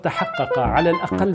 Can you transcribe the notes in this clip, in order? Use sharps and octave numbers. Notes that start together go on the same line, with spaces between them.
E5
F5
B4
B1
A5
C6
F#2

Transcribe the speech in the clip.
تحقق على الأقل